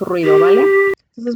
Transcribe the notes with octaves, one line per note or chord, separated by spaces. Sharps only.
G4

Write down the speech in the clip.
ruido, ¿vale? Entonces